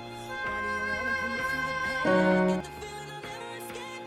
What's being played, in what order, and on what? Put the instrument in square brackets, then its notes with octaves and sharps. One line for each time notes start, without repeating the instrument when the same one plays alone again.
[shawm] C5
[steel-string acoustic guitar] F#3 D#4 [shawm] F#5